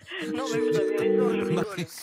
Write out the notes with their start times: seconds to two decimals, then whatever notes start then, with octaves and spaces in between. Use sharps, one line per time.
0.20 D#4 A#4
0.46 B3 A4
0.73 F#4 A4
1.00 G3 A#4
1.25 E4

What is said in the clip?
Non, mais vous avez raison, je rigole.